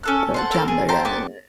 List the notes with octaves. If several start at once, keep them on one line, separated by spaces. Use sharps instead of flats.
C#4 A4 F#6
C5 F#5 A5
A4 A#4 A5 F6
G#4
C5 G5 A5 A#5
B3 A5 D6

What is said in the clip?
的这样的人，